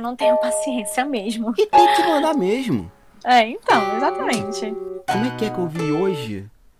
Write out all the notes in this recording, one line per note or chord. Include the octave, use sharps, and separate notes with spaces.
G#4 D#5 F5 A5
G#4 C#5 G#5 A5
F#3 G4
B2 A#3 D#4 F#5
D4 A4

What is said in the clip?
não tenho paciência mesmo. E tem que mandar mesmo. É, então, exatamente. Como é que é que eu vi hoje?